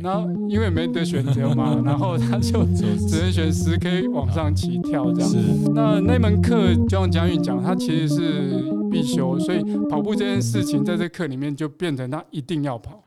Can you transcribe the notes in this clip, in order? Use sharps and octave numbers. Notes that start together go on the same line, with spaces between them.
F3
G#3
F#2
B3
F3
B2
A#3
D4
B2
B2
A#3
F#2
F3
G#3
F#2
F#2
F3
F#2
F3
B3
F#2
F#2
F3
D4
F3
G#3
D3
D4
F3
F#2
F3
A#3
F#2
F#2
F3
D4
F#3
B3
D3
D4
F#3
D#4
G#3
B3
F3
D#4
G#3
D4
G#3
B3
A#2
D4
G#3